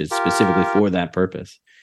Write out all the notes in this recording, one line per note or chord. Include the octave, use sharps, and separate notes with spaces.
F4 G4 A#4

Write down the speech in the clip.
is specifically for that purpose.